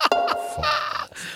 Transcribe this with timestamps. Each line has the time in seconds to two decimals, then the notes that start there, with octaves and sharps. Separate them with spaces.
0.12 F5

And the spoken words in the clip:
Faen.